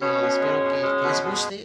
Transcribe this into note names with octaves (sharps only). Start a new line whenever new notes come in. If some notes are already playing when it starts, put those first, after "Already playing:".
B2 C#4
B2
G#3
B2
G#3
B2
B2 G#3